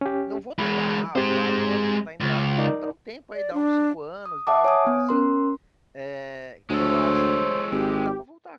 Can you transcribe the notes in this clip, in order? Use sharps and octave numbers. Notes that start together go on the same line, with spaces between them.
C#4 G4
E3 G#3 B5
G#3 C4 G4 C5
C#2
D#4 A#4 D5
D5
D4
D#6
E5 F#5 A5 D6
C#5 G#5 D#6
B3
C#4 A#4 C6
D2 G#3 A4 C5 C#5
G#1 G4